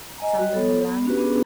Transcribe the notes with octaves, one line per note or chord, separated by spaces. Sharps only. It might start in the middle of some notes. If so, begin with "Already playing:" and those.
D#5 G#5 A#5
G3 F#4 D#5
B3 A4 C#5
B3
C#4 D4 F#4 G4 B4
B3 C#4 D4 F#4 G#4 B4